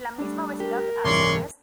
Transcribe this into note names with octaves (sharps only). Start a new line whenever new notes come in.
G3 A3 D4
G4 A#4
F#1 C2 G#2 C3 E3 C#5 D5 C6